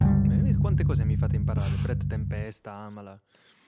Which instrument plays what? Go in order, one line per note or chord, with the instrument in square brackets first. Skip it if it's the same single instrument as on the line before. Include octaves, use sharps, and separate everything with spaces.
[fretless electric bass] G1 C#2 G3